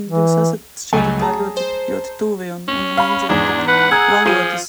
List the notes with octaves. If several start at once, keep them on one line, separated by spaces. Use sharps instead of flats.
E3
C#2 F#3 G3 A3 G#5
G#4 A5 A#5
C5
C#4
F5 B5
E2 G#2 D4 G#4
B4 F#5
G#4 A#5 E6 G#6
F3 F4 D#7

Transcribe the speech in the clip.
jūs esat šķietat tā ļoti, ļoti tuvi un, un līdzīgi valodas